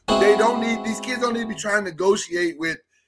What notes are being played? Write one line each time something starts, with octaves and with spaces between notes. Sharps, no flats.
G#3 B3 C4 E4 F#4